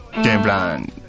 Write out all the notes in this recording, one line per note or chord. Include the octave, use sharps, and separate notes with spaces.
A3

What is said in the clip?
que en plan,